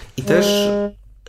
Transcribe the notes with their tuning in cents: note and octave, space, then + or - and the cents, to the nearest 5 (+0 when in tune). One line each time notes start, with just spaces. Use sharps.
G#3 -30